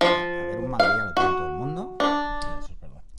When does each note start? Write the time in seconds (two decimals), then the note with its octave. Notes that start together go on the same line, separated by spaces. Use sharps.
0.01 F3
0.80 F5
1.17 F#4
2.00 D4